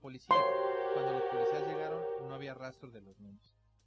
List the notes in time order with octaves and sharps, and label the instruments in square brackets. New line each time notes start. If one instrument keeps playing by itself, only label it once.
[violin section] F#4 G4 A#4 [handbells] C5 C#5 [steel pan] C6